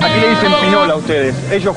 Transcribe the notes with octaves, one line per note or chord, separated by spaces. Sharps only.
D#4
D4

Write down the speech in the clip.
aquí le dicen pinola a ustedes, ellos